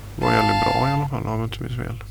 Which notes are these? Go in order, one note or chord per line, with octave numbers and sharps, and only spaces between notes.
F5 A5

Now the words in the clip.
var jävligt bra i alla fall om jag inte minns fel.